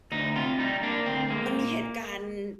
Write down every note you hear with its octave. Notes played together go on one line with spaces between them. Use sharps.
D2 D#4
C3 F4
G3 D#4
A#3 D4
D2 C4
G#3 A#3
A#2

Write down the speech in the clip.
มันมีเหตุการณ์